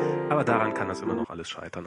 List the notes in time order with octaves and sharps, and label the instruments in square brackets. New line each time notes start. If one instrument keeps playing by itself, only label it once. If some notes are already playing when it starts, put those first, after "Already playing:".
Already playing: [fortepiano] D3 F3 C4 G4 A#4
G3 C4 E4 A4 C5
A2 F3 A#3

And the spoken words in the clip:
Aber daran kann das immer noch alles scheitern.